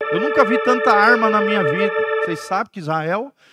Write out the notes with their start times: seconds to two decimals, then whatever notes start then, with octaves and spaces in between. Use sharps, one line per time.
0.01 A4 D5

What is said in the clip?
Eu nunca vi tanta arma na minha vida. Vocês sabem que Israel